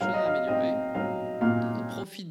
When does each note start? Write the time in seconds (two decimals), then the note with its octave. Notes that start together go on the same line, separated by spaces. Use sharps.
0.01 F#3 F5
0.13 D#5
0.26 F5
0.47 C4 D#5
0.95 F#3 F5
1.41 A#2 F5